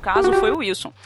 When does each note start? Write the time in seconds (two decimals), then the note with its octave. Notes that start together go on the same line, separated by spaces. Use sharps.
0.16 G4
0.24 F#4
0.33 G4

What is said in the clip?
caso foi o Wilson.